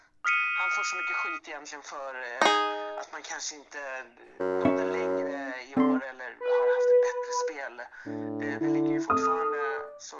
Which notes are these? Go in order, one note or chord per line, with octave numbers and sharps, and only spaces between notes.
D#6 F6 B6 C#7 D#7
D#4 G#4
F#2
C#4 E5
D3 C4 C6
B4
A2 D4
D3 E4
A4 D#6 F6
D5